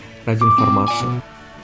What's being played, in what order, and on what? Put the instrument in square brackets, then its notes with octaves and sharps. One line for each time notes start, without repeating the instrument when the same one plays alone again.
[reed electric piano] D6
[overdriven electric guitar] C4
D5 G#5
B2